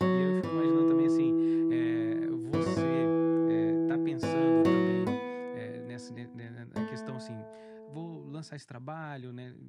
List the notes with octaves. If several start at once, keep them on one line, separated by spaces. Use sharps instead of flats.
F#3
E3
E3
F#3
E3
E3
F#3
B3
A3